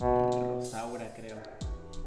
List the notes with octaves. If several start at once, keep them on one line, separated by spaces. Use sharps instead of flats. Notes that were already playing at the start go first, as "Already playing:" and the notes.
Already playing: B2